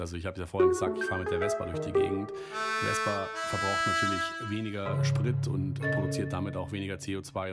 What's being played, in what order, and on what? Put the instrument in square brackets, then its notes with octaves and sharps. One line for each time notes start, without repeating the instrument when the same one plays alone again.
[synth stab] F#4
A3
G6
G#4
E5
D#3
G4
[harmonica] A3
E4
[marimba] G#2 C#3 E3
A#2 C#3 C#4 A4 D#5 A6